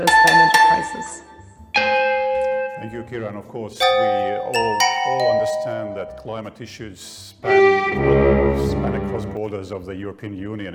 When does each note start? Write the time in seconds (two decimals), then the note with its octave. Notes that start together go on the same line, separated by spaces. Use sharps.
0.07 A5
0.27 A5
0.54 A5
1.76 C5 G#5
3.80 C5 F#5 G5 D#6 A6
4.54 A#5 A6 E7
4.80 F#5 G5 B5 A#6 C#7
5.20 D#5
7.45 G4
7.95 C#2
8.64 G2